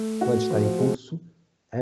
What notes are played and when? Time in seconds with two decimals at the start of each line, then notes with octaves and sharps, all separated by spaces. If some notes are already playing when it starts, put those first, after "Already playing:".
Already playing: A3
0.21 F#4
0.50 F3
0.79 G#3